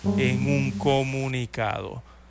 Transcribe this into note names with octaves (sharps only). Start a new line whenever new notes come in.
G2 G3 G#3